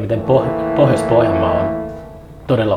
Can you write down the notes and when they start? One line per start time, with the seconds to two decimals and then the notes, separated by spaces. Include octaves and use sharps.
0.12 A2 E3 A3 A#3